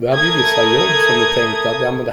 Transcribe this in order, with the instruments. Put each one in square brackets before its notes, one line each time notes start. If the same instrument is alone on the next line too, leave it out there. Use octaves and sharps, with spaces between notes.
[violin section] A3 A4 A#4 D#6 G#6